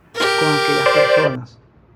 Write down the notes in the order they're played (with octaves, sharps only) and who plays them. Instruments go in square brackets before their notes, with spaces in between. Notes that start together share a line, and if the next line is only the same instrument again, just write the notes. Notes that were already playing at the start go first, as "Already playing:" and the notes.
[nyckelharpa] G4 A#4
[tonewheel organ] C5 D5